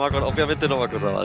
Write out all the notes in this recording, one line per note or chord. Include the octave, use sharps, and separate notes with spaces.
E2 A#2 A#3
F#2 G#3
C#3
D3 F#3
G2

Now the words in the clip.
me acor- obviamente no me acordaba